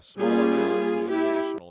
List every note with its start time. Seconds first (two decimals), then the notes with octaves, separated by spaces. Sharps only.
0.18 G3 A#3 C#4 F4 G#4
1.09 E4 G4